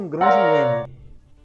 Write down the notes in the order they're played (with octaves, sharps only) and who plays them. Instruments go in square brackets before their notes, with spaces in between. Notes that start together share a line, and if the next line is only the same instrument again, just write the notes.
[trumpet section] A#4 [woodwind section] C#5 D5 A#5 [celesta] F5 C6 E6 [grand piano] F#5